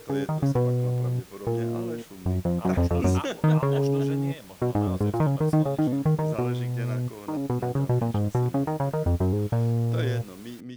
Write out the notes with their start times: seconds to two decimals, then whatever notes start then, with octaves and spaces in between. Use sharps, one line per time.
0.09 C#3
0.29 D#3
0.42 C#3
0.55 B2
1.47 A#2
2.26 F#2
2.45 F2
2.65 F#2
2.77 F2
2.91 F2
3.04 F#2
3.44 D#3
3.63 C#3
4.62 B2
4.75 G#2
4.87 F#2
5.01 G#2
5.14 A#2
5.20 D#3
5.27 C#3
5.40 D#3
5.53 D#3
5.65 C#3
5.79 D#3
5.87 B2
5.93 C#3
6.05 D#3
6.19 D#3
6.38 B2
7.28 D#3
7.37 C#3
7.50 B2
7.62 B2
7.75 C#3
7.89 B2
8.01 A#2
8.14 G#2
8.35 B2
8.54 C#3
8.67 D#3
8.80 C#3
8.93 D#3
9.06 F2
9.20 F#2
9.33 G#2
9.52 A#2